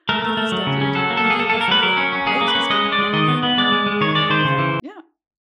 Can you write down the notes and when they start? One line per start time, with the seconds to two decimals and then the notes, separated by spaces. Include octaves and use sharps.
0.09 A3 A#4
0.22 A3
0.37 A3
0.52 F#3
0.67 C#3
0.81 C#4
0.95 F#3 A4
1.10 A#3
1.17 A4
1.25 A#3
1.30 G#4
1.39 A#3 A4
1.50 A4
1.54 A#3
1.61 A#4
1.68 F#3 B4
1.82 F#3 A#4
1.97 C#4
2.12 C#4
2.26 A#3 G#4
2.41 A#3
2.48 B4
2.55 C#4
2.70 G#3 D#5
2.85 G#3
2.92 D5
2.99 G#3
3.13 D#3 D#5
3.28 B3
3.43 B3
3.58 G#3 D5
3.72 G#3
3.86 G#3
4.01 D#3 C#5
4.15 G#3 D5
4.30 D#3 C5
4.45 C#3
4.59 E3